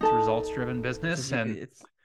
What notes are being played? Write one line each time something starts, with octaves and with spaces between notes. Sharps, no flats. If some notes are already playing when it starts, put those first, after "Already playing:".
D#4 A4 A5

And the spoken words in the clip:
It's a results driven business, and it's